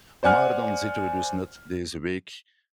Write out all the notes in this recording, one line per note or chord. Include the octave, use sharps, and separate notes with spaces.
C5 D5 F#5 G#5 F6